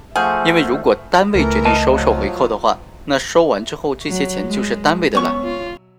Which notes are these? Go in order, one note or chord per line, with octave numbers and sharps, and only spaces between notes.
F3 A3 G#4 F#5 F6 G6
C#2 E3 A3 A#4
D#5 A5
F3 F#3
F#3
G#3
B3 C#4 C#6
F4